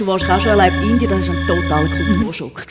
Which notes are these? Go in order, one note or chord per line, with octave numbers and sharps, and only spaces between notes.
E2 C#4 C#6 G#6 A6